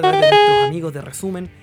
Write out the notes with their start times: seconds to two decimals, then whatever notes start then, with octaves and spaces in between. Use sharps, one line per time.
0.03 F#4
0.13 G4
0.22 D#5
0.31 G#4